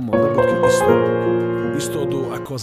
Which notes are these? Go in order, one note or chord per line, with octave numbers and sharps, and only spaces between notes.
A#2 C#5
C5
F3
C5
G#4
A#2 A#4
F3
A#2
F3